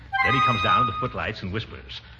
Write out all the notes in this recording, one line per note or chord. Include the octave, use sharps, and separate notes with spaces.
G5
C6
B6
D#6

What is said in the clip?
Then he comes down to the footlights and whispers,